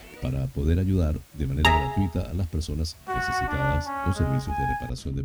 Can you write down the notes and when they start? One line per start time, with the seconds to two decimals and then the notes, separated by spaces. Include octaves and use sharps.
1.65 G#4 E5 A#5
3.09 F#4
3.48 D4
3.86 C#4
4.15 G#3
4.48 G#5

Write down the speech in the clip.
para poder ayudar de manera gratuita a las personas necesitadas con servicios de reparación de